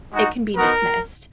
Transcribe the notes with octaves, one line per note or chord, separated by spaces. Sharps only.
G#3 D#4 F#4
B3 D#4 F#4 A#4